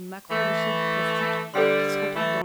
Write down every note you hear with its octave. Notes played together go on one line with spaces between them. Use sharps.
E3 A3
D3 G3 A4 C5 G5 C6
E3 A3